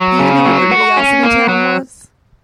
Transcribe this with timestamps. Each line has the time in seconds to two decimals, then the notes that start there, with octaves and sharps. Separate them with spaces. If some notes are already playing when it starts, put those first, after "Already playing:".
Already playing: F#3
0.19 C#3
0.46 F#3
0.71 F#4
0.97 C#4
1.23 A#3
1.49 F#3